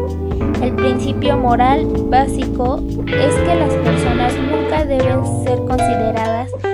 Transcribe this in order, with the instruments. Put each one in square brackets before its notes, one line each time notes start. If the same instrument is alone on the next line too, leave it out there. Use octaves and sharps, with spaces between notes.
[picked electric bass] E1 A2
[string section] D3 [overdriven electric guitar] E3 [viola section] A3 G#4 E5
[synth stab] E3 [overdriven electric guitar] C#4 D4
[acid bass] A#2
[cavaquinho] E4 F5 G5
E4 C5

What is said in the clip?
El principio moral básico es que las personas nunca deben ser consideradas